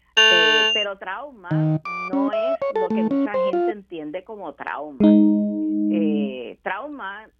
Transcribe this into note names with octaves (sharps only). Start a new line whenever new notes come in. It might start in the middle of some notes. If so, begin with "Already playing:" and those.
A3 F7
D#3
D6
C#4
E5
C#5
A4
A3
C#4
C5
F4
G#3 D#4